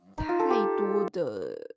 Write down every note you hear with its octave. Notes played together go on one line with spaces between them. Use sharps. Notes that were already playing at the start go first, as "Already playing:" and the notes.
D#4
F4
A4
G4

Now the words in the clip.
太多的